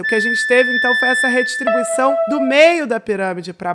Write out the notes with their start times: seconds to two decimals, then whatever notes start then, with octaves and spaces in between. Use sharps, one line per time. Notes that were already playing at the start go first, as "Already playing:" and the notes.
0.03 A6
1.67 E5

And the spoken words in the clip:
O que a gente teve então foi essa redistribuição do meio da pirâmide para a